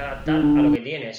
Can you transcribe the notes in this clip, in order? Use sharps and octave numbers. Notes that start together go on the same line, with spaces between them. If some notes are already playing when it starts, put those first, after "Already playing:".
D#3
D3